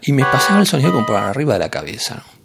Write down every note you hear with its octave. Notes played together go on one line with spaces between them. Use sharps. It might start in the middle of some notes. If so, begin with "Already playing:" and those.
G4 B4 C#5 F#5
D#5 B5